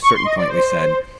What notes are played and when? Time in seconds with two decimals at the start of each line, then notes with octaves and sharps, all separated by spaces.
0.03 C#6
0.15 C6
0.26 D#5
0.38 D5
0.49 C5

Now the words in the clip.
certain point we said